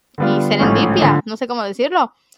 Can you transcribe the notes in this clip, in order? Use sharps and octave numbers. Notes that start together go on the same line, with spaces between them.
D3 G3 B3 D4 F4
A1 G#2 F3 A3 C#4
D3 F3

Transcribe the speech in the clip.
y serendipia, no sé cómo decirlo,